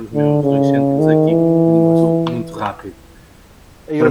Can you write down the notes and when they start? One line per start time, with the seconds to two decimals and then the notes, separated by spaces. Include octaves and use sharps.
0.14 D3
0.44 C#3
0.99 D#3
1.29 E3